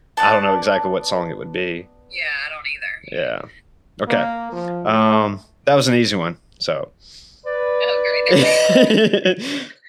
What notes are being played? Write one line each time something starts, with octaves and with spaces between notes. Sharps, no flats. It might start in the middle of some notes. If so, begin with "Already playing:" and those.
B3 D5 A5
A#3
F3
A3
B4 D5
D#5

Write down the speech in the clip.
I don't know exactly what song it would be. Yeah, I don't either. Yeah. Okay. Um that was an easy one. So Oh, great.